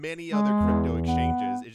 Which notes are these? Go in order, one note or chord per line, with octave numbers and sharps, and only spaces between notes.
G#3
E2
B3